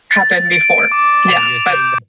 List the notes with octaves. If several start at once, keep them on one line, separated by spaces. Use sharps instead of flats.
A6
D7
D6
F7
G6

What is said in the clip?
happened before yeah, you're but, saying that